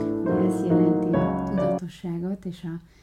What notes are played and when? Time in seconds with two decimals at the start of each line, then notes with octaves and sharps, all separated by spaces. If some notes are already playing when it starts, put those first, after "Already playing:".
Already playing: A2 E3 A3 D4
0.26 A2 F#3 A#3 D#4 C5
0.70 A2 F#3 A#3 D#4
1.13 C#2 C#3 F#3 C#5
1.58 C#3 F#3 D5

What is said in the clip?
Ugye ez jelenti a tudatosságot és a